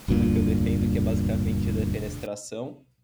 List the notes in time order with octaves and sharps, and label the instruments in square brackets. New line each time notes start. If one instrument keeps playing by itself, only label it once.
[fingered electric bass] E1 D2 G2 A#2